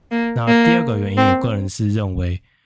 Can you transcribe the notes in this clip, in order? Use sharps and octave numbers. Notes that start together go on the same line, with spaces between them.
A#3
A#3
C4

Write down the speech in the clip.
那第二个原因，我个人是认为